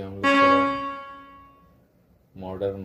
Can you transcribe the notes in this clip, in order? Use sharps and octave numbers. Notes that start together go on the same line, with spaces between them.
C#4